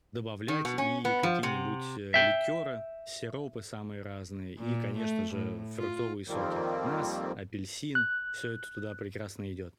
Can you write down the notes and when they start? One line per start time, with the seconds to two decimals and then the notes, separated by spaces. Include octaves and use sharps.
0.48 D#3
0.65 B2
0.78 C#4
1.05 B3
1.23 F3
1.43 C3
2.14 E5 G5
4.58 A#2
4.99 A3
5.35 A2
5.78 F4
6.27 F2 D#3 F3 G3 A#3 C4
7.95 F#6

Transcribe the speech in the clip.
добавлять, и какие-нибудь э, ликеры, сиропы самые разные, и, конечно же, фруктовые соки. Нас, апельсин, все это туда прекрасно идет.